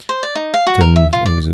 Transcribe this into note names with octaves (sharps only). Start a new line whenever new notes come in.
C5
D5
D#4
F5
F#4
A#4
E5
F4
D5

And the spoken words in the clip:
Denn irgendwie so